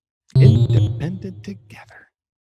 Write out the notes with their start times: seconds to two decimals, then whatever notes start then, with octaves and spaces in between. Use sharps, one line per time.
0.36 C3
0.45 G#2
0.56 A#2
0.69 A#2
0.77 G#2